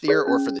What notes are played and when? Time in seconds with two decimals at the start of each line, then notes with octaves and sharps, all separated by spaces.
0.08 G#4 C#5
0.27 C#4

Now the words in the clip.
the year or for the